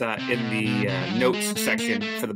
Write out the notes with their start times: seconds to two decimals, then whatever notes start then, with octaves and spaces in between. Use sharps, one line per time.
0.19 C3
0.33 C3
0.43 B2
0.65 B2
0.88 C3
1.00 F3
1.11 F#3
1.34 G#3
1.56 A3
1.79 A#3
2.01 A3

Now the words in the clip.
uh, in the uh, notes section for the